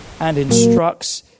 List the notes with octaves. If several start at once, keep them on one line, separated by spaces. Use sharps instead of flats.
A#2 F#3 A#3